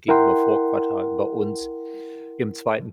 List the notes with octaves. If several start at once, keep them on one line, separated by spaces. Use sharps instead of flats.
E4 A#4 F#5 G5 C6